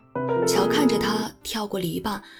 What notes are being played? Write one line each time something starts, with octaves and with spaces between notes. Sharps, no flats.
C3 B4
A#4
F3
A4
A#3 G#4
F3
F3